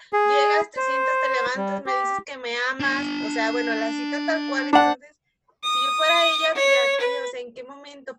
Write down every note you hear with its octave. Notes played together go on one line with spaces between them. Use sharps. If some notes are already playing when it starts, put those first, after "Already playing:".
G#4
C5
G3
G4
D4 G#5
D4 F#5
D#6
C#5
B4